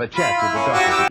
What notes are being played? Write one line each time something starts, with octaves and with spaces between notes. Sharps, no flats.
F4 B5
E4
A#3 C#4
E4 F#4 G4
G4 G5 E6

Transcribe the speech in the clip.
a chat with the dockers at